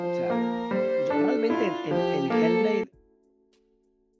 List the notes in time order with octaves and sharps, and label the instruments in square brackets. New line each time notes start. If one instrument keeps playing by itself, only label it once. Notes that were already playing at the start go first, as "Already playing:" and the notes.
Already playing: [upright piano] F3 [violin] C5
[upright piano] A#3 [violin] A#4
[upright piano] G3 [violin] C5
[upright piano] D4 [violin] A4
[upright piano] E4 [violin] F4
[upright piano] F3 [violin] G4
[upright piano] A#3 [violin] A4